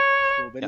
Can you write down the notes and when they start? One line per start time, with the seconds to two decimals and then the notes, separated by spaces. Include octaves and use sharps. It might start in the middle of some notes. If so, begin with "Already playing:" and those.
Already playing: C#5